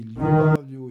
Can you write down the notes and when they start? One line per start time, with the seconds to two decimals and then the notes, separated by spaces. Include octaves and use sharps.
0.20 D#3